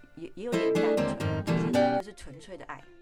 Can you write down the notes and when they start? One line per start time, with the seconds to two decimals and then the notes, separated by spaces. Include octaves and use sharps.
0.52 E4 A4 C5 D#5
0.75 A3 D4 G#4
0.97 D#2 D3 G#3 A#3 C4
1.20 F2 G#2 D#3 A#3 D#4
1.47 B2 D3 E3 G3 A3 A#3
1.73 B2 C#4 G4 D5 F#5 G5